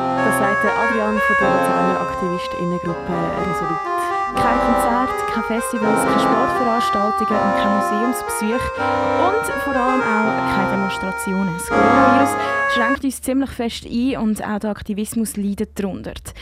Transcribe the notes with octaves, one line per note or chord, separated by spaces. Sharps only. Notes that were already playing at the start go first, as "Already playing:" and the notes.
Already playing: C3 F3 C4
C#5
C#5
A#4
C#5
C5
C#5
F2 C#3 F3 C4 C5
E2 C#3 G3 G#4
G4
G#4
G4
F4
G4
E2 E3 G3 C4 G4
G#4
A#4
C5
C5
F2 C#3 E3 G#3 C4 A#4
G4
F4
G4
A#2 G3 C4 F4
G#4
A#4
C5
G2 G3 C4 A#4
C#5
C5
G#4
A#4
C3 F3 C4
G#2 F3 A#3 C#4 G#4
F4
G#4
E5
C#5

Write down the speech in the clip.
Das sagt Adrian von der Luzerner Aktivistinnengruppe Resolut. Kein Konzert, keine Festivals, keine Sportveranstaltungen und keine Museumsbesuche und vor allem auch keine Demonstrationen. Das Coronavirus schränkt uns ziemlich fest ein und auch der Aktivismus leidet darunter.